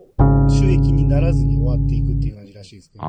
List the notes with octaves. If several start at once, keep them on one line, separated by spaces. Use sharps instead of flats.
G#1 C#3